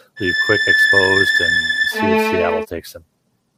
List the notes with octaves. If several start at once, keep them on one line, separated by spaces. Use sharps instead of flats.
A6
A3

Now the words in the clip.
leave Quick exposed and see if Seattle takes him.